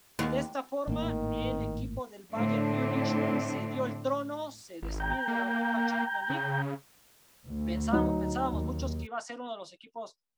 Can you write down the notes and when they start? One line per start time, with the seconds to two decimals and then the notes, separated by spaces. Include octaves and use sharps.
0.19 D#2
0.88 G#1 A2 D#3 A#3
2.33 A2 D3 A3 C4 D4
4.82 G#1
5.00 G5 A#5 G6
5.28 A#3
6.30 C#3
7.46 D2
7.93 F#3 D#4
8.49 D#2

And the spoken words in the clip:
Y de esta forma, el equipo del Bayern Múnich se dio el trono, se despide de la UEFA Champions League. Pensábamos, pensábamos muchos que iba a ser uno de los equipos